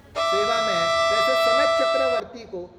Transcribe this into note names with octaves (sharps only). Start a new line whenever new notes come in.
E5 D6